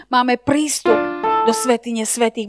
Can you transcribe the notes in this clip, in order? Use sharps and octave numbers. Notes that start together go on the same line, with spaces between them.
D4 F4
A4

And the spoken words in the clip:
Máme prístup do svetine svetých.